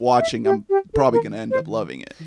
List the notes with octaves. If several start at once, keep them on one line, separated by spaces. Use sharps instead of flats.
E5
G4
G4
A4
A#4
C5